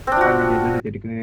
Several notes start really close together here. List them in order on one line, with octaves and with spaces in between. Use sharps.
C4 D4 F4 F#4